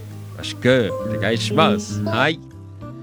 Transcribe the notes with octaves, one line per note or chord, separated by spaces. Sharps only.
C5
A2
G#3
G#2
E4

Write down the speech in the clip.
よろしくお願いします。はい。